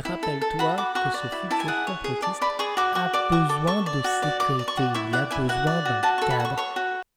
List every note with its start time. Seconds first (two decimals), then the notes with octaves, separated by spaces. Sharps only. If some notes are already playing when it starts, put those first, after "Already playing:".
0.05 E4
0.23 A4
0.41 A4
0.59 F#4 B5
0.78 F#4 D6
0.95 F#4 C#6
1.14 D5
1.32 E4
1.51 E4 A5
1.60 G#5
1.68 G#4 F#5
1.87 C#5
2.04 G#4
2.22 D5 A5
2.41 D5 B5
2.59 G#4 C#6
2.77 F#4 D6
2.95 F#4 C#6
3.13 D5 D6
3.32 F#4 C#6
3.49 A4 D6
3.67 A4 C#6
3.86 D5
4.04 F#4
4.22 D5
4.40 D5 D6
4.59 D5
4.68 C#6
4.77 F#4
4.94 E4 C#6
5.13 D5 F#5
5.31 E4 G#5
5.49 F#4 F#5
5.67 D5
5.85 F#4
6.03 F#4 A5
6.18 C#6
6.22 A4
6.30 B5
6.40 F#4 C#6
6.57 C#5 C#6
6.76 F#4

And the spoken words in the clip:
rappelle-toi que ce futur complotiste a besoin de sécurité, il a besoin d'un cadre.